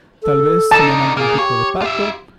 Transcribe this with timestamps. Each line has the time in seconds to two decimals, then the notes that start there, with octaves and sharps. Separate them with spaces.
0.22 A4
0.71 D3 D#4 A5
1.17 A#3 F4 G#4
1.39 G4 C#5
1.81 F4 E5